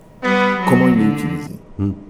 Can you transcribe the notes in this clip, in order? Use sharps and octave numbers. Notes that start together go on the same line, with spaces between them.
G3 B3
F#3
D3